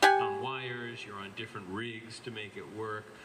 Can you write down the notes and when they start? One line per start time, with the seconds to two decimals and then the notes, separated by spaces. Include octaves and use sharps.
0.02 G4 F#5 G#5